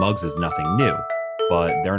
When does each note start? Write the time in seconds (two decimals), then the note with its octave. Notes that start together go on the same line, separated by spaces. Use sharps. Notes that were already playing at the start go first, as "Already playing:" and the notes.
Already playing: D5 C#6
0.22 A4
0.37 D6
0.50 F#5 E6
0.65 D6
0.80 E5 E6
1.10 E5
1.39 A4
1.69 F#5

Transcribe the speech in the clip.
mugs is nothing new, but they're